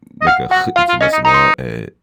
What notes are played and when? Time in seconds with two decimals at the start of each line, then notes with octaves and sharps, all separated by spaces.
0.21 D#5
0.27 F5 F#5
0.51 F#4 F#5
0.76 F4 F5
0.89 F4
1.01 C#4 D#5
1.13 D#4
1.25 D#4 A#5
1.34 C6